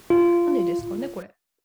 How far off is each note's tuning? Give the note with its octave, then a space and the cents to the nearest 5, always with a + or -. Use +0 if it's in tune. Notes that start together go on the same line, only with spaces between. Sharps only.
F4 -15